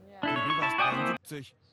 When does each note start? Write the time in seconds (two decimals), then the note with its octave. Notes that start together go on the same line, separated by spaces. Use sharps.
0.23 D4 E4 A4
0.36 C#5
0.50 C#6
0.62 E4 A5
0.78 F#4 D5 G5 G#5 D#6
0.92 A#3 C4 E4 C5 E5